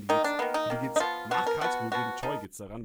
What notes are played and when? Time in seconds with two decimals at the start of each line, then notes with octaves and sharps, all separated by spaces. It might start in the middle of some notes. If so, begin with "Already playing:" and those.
0.09 D#3 A#3 D#4
0.24 D4
0.39 D#3 A#3 B3
0.54 D#4
0.70 D#3 A#3
0.96 D#4
1.00 F3 B3 F4
1.31 F3 B3 F#4
1.47 A#4
1.61 F3 B3 F#4
1.92 F3 B3 F#4
2.23 F3 A#3 D#4